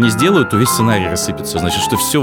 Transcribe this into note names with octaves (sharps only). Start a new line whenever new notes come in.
F2 F6
F1 E6
F1 F6
C3 E6
F2 C6
B5
F1 G#5
G#3 E5
D2
G#3
G#3 F5
D2 G#5
A5
C4 B5